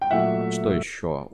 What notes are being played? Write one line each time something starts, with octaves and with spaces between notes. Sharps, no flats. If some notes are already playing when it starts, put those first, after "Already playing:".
G5
A#2 F#3 A3 E5 F#5